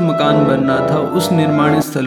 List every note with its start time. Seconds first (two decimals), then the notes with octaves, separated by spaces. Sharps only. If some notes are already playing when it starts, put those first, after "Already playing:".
Already playing: E5
0.18 D2 C#3 E3 A3
0.62 F2 C#3 E3 G3 E5
1.06 G2 E3 A#3 D4
1.50 F2 D3 A3 C#4 F5